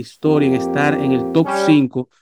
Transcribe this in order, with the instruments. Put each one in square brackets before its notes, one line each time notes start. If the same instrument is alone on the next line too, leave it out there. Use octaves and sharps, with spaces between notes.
[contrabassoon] F2 [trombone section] A#3 G4
[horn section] G3 C#4